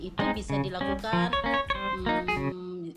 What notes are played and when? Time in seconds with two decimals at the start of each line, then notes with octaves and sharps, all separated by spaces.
0.19 G#3 C4 D#4
0.50 C#3
0.81 G3 C#4
1.13 F3
1.33 C#5
1.44 A#3 C#4
1.54 C#5
1.70 C#5
1.75 G3 C5
2.06 A#3 D#4
2.28 G#4
2.37 C#3